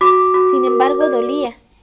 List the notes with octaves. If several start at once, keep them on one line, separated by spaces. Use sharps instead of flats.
F#4 D6
F#4
A#4
D5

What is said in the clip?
Sin embargo, dolía,